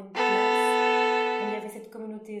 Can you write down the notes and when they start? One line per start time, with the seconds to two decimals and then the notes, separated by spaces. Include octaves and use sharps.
0.15 B3 A4